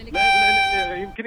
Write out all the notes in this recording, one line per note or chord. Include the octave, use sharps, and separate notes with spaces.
G5